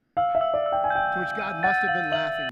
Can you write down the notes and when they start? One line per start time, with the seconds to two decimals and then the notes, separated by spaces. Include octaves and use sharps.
0.17 F5 E6
0.35 E5
0.41 E6
0.54 D5
0.66 E6
0.72 G5
0.84 G#5
0.90 G5 G6
1.15 G6
1.39 D#7
1.63 F#5 A6
1.88 F5 F#7
2.12 E5 F#7